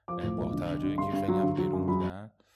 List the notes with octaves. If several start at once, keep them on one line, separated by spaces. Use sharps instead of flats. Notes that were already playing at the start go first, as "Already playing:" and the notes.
F3 D6
A2
B1
D3
D3
D3
G2 C6
G2
F#3
D3
F#3
F#2
F#3 B5